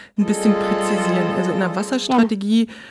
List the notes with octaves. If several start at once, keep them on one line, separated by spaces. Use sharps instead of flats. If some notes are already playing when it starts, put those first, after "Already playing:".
G3 C4 F4 G#4 A4 D#5